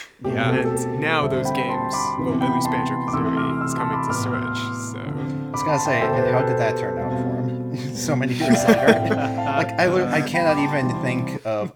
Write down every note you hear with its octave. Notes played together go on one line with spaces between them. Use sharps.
B2 A3 C4 G4
A4
G4
A4
D3 G3 C4 C5 E5
G5 B5
A5 C6
B5 D6
C3 E3 B3
G5 B5
A5 C6
D6
C3 E3 A3 C6 E6
D6 F6
C6 E6
A5 C6
B5 D6
A2 F3 B3 D6 F6
F6
C6 E6
D3 F3 C4
B5 D6
A5 C6
E5 G5
B2 B3 A4 C5
G4 B4
A4 C5
B2 G3 C4 F5 A5
B2 G3 B3
E5 G5
D5 F5
D5 F5
E5 G5
A2 F3 A3 C4
F5 A5
D3 G3 B3
G5 B5
D6
A5 C6
C3 E3 G3 C4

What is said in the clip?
Yeah. And now those games, well, at least Banjo Kazooie is coming to Switch. So I was gonna say, and how did that turn out for him? so many years later, like I, I uh. cannot even think of.